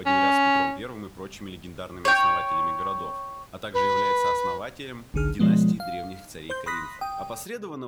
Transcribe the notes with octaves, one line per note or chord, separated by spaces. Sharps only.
C#4
C#5 G5
B4
G#1 C#2 D3 G#4 F6
B2 F3 G#3 B3
F5
C5 C6 G6
B5 C6 D#6 F#6 A#6 B6
G5 D#6